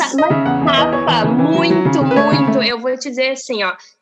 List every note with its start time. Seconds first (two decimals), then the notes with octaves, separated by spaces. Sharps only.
0.18 D#5
0.30 C#3 E5
0.45 E2 F#5
0.61 E2
0.67 E5
0.77 E3 D#5
0.92 E2 C#5
1.08 E3
1.23 C#3
1.39 E3
1.54 F#3
1.70 F#3
1.85 C#3
2.01 C#3
2.11 B4
2.16 A3 C#5
2.32 C#3
2.47 A3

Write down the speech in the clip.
É, mas, Rafa, muito, muito, eu vou te dizer assim, ó,